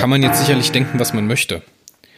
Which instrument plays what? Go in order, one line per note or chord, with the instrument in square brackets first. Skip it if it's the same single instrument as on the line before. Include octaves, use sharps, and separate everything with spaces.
[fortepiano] A#1 D#2